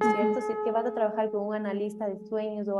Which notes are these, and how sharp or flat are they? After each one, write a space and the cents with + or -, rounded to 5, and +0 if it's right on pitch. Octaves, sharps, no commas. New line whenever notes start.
G#4 +45